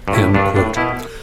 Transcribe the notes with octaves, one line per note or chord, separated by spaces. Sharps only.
G2
A2 E4
G2 D4
A2 D4
B2 E4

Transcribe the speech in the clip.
End quote.